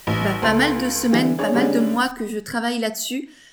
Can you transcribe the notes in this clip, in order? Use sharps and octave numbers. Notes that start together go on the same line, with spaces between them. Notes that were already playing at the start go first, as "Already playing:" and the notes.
A1
C#2 A4 C6
D3 E3 G3
D4 G#4 C#5
D3 G3 G#3 C#4 D4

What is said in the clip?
bah, pas mal de semaines, pas mal de mois que je travaille là-dessus.